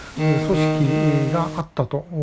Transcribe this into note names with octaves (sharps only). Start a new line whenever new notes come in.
D#3
D#3
D#3